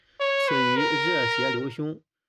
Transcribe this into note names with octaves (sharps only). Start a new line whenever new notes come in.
C#5
B4
A#4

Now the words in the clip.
此与热邪流胸、